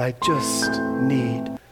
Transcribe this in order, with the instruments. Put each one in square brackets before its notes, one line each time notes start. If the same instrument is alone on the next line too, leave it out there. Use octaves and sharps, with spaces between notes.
[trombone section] A2 E3 A3 C4 [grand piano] C6
[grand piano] G6